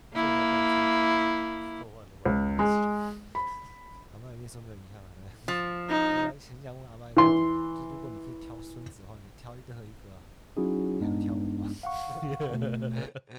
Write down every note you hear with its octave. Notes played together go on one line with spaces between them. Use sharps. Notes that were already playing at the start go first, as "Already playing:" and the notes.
A#3 E4
C#2
G#3
B5
F3
D#4
E3 C6
F#3 C#4 D#4 E4 F#4 G#4
G2 G#3 B3 D4 D#4
F5 F#5 C#6
B2 A3